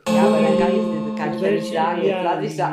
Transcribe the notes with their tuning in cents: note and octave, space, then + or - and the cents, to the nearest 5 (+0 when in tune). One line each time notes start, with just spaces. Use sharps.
F3 +15 A3 -30 G#5 +0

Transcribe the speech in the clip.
ja, aber dann kann ich, kann ich ja nicht sagen, jetzt lasse ich leben.